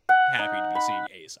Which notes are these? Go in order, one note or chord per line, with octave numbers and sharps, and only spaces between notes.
F#5
D#4
B5